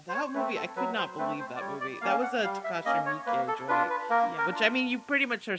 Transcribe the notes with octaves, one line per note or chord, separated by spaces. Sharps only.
C5
C#5
A3 C4 B4
A4
F#3 B4
C5
A3 C4 B4
C5
D5
G3 C#5
D5
A#3 C#4 F5
F#5
G3 F5
E5
A#3 C#4 D#5
C#5
A#3 B4
A4
D4 F4 B4
B4
A#3 A#4
A#4
D4 F4